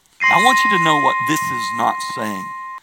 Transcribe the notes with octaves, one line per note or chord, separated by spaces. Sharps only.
C6 A#6 C7 D#7